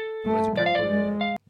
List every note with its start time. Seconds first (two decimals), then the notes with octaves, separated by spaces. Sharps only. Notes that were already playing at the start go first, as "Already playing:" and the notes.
Already playing: A4
0.26 A3
0.57 F3 D5
0.66 F5
0.75 D5
0.89 G#3
1.21 F5